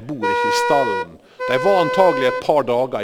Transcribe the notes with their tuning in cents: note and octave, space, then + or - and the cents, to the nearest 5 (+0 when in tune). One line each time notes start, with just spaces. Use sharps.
B4 -45
B4 +45